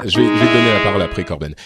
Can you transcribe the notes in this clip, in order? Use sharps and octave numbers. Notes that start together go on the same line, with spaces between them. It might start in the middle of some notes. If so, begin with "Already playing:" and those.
G#3 D#4
E4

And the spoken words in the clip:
Je vais, je vais te donner la parole après, Corben.